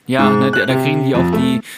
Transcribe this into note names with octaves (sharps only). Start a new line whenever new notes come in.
G#2
F#6
C3
F2
A3